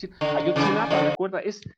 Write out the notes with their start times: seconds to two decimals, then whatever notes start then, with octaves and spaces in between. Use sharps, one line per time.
0.21 D3
0.56 C#3 E3
0.91 D3 F3